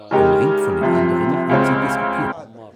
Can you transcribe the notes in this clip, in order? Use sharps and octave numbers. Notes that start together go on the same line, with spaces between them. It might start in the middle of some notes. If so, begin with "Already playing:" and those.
C#3 G#3 D#4 G4 A#4
C2 C3 F3
C#2 C#3 G#3 C4